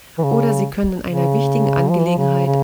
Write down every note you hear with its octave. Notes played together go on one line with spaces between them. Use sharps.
E3
C#3
C#3
F3
E3
F3
C#3
C#3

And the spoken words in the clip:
Oder Sie können in einer wichtigen Angelegenheit